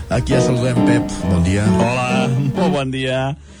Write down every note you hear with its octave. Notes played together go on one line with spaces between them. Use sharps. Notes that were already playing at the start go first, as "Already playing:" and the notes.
F3 A#3 D#4 F#4 B4
D3 G3 C4 D#4
F2 C3 E3
A2 F#3 A3
G3 A#3 C#4
C#3 F#3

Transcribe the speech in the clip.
Aquí ja saludem, Pep. Bon dia. Hola, molt bon dia.